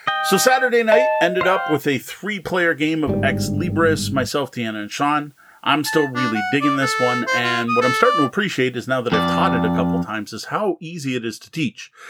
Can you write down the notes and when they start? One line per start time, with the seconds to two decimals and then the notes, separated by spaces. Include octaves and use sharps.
0.07 D#5 G5
0.92 D#5 A5
1.41 C5 F5 G5
3.07 G1 G#2 G3
5.86 A5
6.15 D4
6.35 F#5
6.61 D5
6.82 A4
7.27 C5
7.44 F4
7.69 D#6
7.81 A4
8.03 D5
9.12 F2 D5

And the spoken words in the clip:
So Saturday night ended up with a three-player game of Ex Libris. Myself, Deanna, and Sean. I'm still really digging this one, and what I'm starting to appreciate is now that I've taught it a couple times is how easy it is to teach.